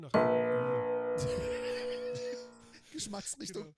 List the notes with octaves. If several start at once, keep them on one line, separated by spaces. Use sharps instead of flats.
A#1 B4